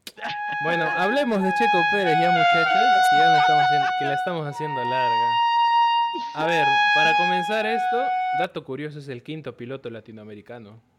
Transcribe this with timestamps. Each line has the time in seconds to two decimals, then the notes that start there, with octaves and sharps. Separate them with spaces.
0.19 G#5
1.42 G#5
2.05 F#5
2.36 F5
2.66 F#5
4.54 A#5
6.39 G#5
7.63 F#5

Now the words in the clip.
Bueno, hablemos de Checo Pérez ya, muchachos, que ya no estamos haciendo, que la estamos haciendo larga. A ver, para comenzar esto, dato curioso es el quinto piloto latinoamericano